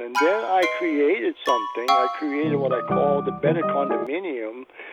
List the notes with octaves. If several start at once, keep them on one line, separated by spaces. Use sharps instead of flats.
G#5 B5 F6 G6 C#7
B4 D#5 C6 C7 D7
B5 C#6 A6
F5 G5 C#6 E6
C3 E3 A#3
D5 D#6
C2 E3 G3 F#5 D6
D3 E3 B3
G3 D#5 D#6
A3 E4 F#4 G#4 D5